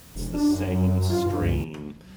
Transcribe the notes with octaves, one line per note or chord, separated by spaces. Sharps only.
E1
D4
F#2
F#2
F4
G2
C#2